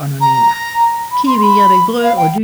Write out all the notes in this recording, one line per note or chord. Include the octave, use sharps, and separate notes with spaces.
A#5
B5
C6
B5
F5
G5